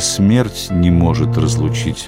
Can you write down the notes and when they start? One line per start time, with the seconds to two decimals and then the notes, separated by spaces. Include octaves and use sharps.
0.90 A#2